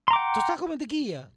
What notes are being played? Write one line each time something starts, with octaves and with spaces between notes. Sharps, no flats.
F#5 G5 A#5 C6 D6